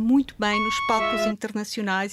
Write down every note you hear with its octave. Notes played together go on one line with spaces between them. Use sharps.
C#6
G#3 F4 E5